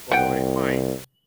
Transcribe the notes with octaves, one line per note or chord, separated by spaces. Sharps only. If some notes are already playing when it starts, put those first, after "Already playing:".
C2 F#5 G5